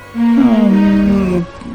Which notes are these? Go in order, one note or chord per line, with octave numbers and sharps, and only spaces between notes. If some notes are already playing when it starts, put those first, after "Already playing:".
A#3
D#4
D#2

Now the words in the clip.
Mm,